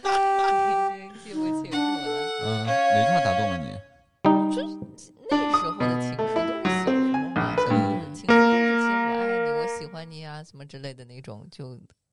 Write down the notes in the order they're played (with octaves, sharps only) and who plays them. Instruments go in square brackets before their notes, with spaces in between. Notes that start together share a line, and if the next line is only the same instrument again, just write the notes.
[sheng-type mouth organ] G4
[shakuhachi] D#4
[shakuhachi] D4 [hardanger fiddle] F#5
[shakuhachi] A4
[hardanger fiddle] C#4 C#5 [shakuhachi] F5
[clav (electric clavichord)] G3 D#4
[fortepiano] D4
D#6
B2
A3
E4
F#3
C4
G#5
A#1
B4
G2
[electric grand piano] A#3 A#4